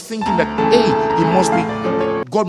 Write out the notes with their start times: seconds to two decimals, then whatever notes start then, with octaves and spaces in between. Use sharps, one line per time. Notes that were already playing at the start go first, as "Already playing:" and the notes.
0.21 A5
0.26 D2 A#5
0.58 C#3 E3 A3 A5
0.89 D2 A5
1.10 A#5
1.21 C#3 E3 A3
1.32 A5
1.52 A2 F5
1.69 D5
1.84 F3 C#4 A4
2.01 C#5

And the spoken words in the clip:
thinking that, hey, it must be, God